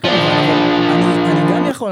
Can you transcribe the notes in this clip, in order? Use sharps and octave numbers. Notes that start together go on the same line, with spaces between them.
F3 D4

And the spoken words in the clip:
כמובן, אבל אני, אני גם יכול,